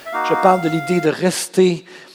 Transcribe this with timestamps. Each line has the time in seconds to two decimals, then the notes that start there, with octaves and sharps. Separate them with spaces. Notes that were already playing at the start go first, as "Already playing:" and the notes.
0.06 E5
0.12 A#3 D#4 F#4 F5